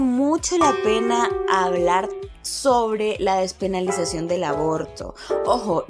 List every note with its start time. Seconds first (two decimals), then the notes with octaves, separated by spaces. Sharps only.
0.61 F#4 G4 C5 D6
3.87 G4 G#4 C#5 F5 B5 E6
4.49 G#4 B4 C#5 E5
5.30 F4 G4 A4 A#4 D5 D#5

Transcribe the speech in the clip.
mucho la pena hablar sobre la despenalización del aborto. Ojo,